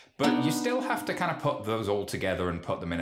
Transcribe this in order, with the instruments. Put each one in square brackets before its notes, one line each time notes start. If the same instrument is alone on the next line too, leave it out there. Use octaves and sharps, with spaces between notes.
[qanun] B3 D4 D#4